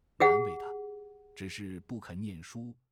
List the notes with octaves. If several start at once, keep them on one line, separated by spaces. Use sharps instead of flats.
G4 G#4 F#5